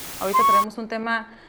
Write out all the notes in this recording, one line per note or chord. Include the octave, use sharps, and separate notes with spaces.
C6
C#6